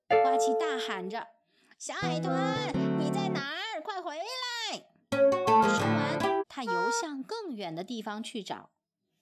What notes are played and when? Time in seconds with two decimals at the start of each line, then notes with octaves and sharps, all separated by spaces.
0.10 A4 D5 F5
2.02 E3 B3
2.18 C4
2.56 D3 B3
2.74 D3 F#3 A3 C4
5.12 C#4
5.32 F#4
5.47 A3 A4
5.62 F3 G#3 A#3
5.78 A2 D3 F3
6.20 E4 G4
6.67 A#4